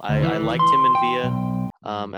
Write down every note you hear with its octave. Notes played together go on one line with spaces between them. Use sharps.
D2
E3
C6
G5
B1